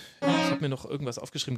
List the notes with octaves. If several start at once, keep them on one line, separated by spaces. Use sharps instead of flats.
F3 C#4 D#4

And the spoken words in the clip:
ich habe mir noch irgendwas aufgeschrieben.